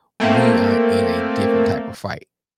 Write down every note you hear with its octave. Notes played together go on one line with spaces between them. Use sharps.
A3 A#3 C4